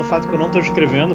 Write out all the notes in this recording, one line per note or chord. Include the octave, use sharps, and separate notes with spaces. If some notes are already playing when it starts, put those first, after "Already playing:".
Already playing: A#3
F2
F#3
D#3
A#3
F2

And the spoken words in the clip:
o fato que eu não tô escrevendo